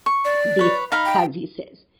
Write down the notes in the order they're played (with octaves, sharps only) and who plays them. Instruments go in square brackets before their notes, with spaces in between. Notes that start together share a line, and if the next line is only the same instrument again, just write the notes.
[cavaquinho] C#6
[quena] D5
[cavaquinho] B4 C#5
D#4 F5 B5
[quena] G5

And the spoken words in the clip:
these services.